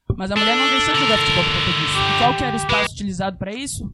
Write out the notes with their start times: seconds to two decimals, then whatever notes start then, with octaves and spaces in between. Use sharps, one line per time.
0.37 D4 A4
0.95 D3 A#4
1.96 G4
2.70 G#3 B4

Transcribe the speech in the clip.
Mas a mulher não deixou de jogar futebol por conta disso. E qual que era o espaço utilizado para isso?